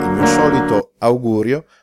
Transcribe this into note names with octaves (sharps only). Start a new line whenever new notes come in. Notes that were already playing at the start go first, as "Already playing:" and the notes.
Already playing: D3 F#3 A#3
D3 F#3 A#3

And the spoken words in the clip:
il mio solito augurio